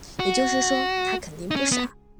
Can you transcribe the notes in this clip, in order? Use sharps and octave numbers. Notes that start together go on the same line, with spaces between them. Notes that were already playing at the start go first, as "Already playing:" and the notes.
F#4
D#4
C#4
B3